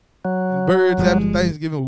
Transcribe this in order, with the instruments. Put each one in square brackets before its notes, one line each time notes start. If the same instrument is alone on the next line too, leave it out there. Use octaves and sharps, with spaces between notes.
[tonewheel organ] F#3
[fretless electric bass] G1 F3 G3 [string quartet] G#3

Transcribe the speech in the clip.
and birds after Thanksgiving.